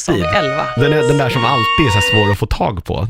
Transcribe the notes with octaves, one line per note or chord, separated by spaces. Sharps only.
D#5 F#5
A#4
A#5 C#6
B4 A#5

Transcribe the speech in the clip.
säsong 11. Den, är, den där som alltid är så svår att få tag på.